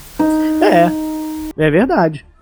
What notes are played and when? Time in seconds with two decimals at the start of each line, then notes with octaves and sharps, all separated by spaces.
0.19 D#4